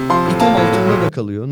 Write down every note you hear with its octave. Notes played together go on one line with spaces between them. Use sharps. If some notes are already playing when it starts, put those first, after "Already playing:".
Already playing: C3
F3 C6
A2
A#3 A5
A2
F#3
A#2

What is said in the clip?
itham altında da kalıyor.